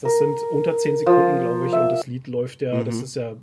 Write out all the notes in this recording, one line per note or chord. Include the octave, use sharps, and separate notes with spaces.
A#4
F3
E5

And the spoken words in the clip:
Das sind unter 10 Sekunden, glaube ich, und das Lied läuft ja, das ist ja